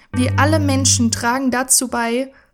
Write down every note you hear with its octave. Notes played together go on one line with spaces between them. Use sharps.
G2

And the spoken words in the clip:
Wir alle Menschen tragen dazu bei,